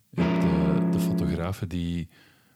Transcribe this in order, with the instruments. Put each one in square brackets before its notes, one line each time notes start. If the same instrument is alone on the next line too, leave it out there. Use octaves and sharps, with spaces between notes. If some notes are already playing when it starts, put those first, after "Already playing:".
[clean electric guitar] F3 G#3 C#4 E4 A#4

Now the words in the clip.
Je hebt de, de fotografen die